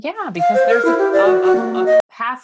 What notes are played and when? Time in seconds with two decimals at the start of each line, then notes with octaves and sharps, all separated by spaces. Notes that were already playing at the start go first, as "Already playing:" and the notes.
0.39 F5
0.54 C5
0.70 A#4
0.85 E4
0.98 G4
1.13 D5
1.25 F#4
1.42 F#4
1.56 A#3
1.74 F#4
1.86 D#5